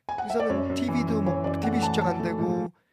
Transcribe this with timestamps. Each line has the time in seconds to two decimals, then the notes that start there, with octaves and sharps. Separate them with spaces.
0.09 G#5
0.18 F#5
0.30 E5
0.40 D5
0.50 F#2 C#5
0.70 F#2
0.88 E3
1.07 F#2
1.26 E3 C#5
1.44 F#2 D5
1.63 A3 F#5
1.82 E3 A5
2.01 F#3 A5
2.20 A3
2.39 G#2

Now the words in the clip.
거기서는 TV도 뭐 TV 시청 안 되고